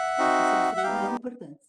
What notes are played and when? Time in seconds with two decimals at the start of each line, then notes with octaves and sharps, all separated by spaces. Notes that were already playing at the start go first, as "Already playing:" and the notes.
Already playing: E5 F#5
0.18 C4 D#4 F#4
0.77 F#5
0.83 B3 D#4 G4 F5 G5